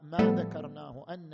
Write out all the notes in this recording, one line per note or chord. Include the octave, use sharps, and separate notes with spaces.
A2 F3 G3 A3 B3 A4